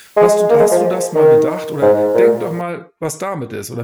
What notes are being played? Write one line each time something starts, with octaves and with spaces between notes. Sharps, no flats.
G#3
A#3
G#3
F3
D#3
G#2
A#2